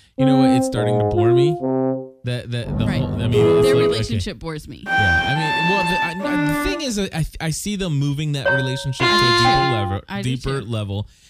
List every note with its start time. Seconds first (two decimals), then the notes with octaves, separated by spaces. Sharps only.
0.19 C4
0.75 G#2
1.15 F4
1.62 C3
2.61 G1 D#2
3.33 B2 E3 G#3 G#4
4.89 G5
5.39 A5
6.22 D4
8.46 C#5 A#5
9.00 F4
9.45 G5